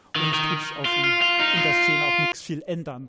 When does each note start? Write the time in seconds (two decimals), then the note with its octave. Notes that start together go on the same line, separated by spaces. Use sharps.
0.16 D#3
0.33 D#3
0.85 F4
1.04 F4
1.22 F4
1.40 D#4
1.57 F4